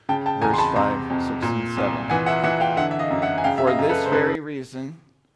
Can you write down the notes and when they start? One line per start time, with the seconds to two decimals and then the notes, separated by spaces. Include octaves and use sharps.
0.09 C#3 G5 A5
0.26 G5 A5
0.42 E2 G#5 A#5
0.53 C6
0.58 A5 B5
0.76 C3 A#5 C6
1.10 F2
1.42 A#2
1.77 C2
2.10 E3 F#5 G#5
2.26 E5 F#5
2.44 E3 E5 F#5
2.60 F5 G5
2.77 D3 E5 F#5
2.91 E5
2.99 D#5 F5
3.10 F#2
3.22 E5 F#5
3.38 G#5
3.44 C#3 F5 G5
3.58 E5
3.67 D#5 F5
3.78 F#2
3.89 A4 B4
4.06 C5
4.12 C#3 A4 B4